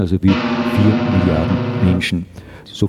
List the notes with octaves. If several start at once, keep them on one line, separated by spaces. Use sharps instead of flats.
B2 A#3